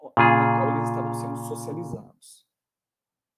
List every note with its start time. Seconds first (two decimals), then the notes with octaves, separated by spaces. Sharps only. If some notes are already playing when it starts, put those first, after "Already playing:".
0.17 A#2 C#3 F4 G#4